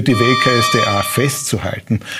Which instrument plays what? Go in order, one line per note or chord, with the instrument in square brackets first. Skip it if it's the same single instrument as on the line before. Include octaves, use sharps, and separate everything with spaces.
[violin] D#5 D6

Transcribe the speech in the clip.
die WKSDA festzuhalten.